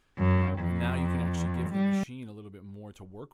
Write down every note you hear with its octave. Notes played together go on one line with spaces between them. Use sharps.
F#2
F2
G3